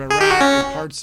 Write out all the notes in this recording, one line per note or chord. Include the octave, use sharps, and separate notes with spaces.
G#4
G4
F#4
C#4